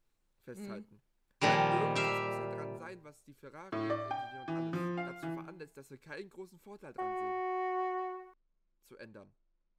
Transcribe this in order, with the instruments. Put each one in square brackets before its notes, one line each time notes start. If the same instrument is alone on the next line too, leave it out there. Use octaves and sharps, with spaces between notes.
[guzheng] A#2 D#3 F3 G3
G4 E5 F5
[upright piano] A2
D5
G5
E3
F3
F5
E3
[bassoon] F#4